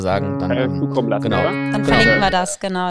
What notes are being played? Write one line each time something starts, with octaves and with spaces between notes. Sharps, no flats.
C#3
C#3 C#4
A1 F#4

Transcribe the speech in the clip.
sagen. Dann ähm, zukommen lassen, genau. Oder? Dann genau. verlinken wir das, genau.